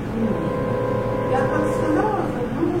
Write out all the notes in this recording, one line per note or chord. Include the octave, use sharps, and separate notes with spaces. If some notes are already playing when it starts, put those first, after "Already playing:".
C3 G#3 C#4 B4 C5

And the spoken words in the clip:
книг. Я как сказала, загнула